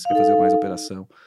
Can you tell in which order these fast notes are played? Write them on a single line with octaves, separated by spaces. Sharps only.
F5 D#4 A4